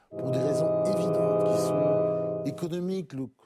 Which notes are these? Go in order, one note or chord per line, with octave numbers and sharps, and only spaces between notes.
G#2 C3 E3 G#3 G4 D#5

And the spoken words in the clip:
pour des raisons évidentes qui sont économiques, le,